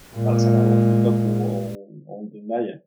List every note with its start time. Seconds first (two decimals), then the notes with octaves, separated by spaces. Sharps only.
0.15 A#2 G#3